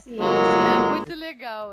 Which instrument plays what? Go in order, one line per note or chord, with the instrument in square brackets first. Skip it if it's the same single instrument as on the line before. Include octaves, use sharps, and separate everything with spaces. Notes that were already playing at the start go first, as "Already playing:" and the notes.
[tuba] G1 [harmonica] F#3 [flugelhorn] G#3 [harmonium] A#3